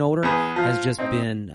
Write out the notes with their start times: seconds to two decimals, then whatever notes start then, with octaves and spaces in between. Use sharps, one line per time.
0.23 E2 B3 G#4 B4
0.56 F3 F4
0.98 C4 D#4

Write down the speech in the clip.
older, has just been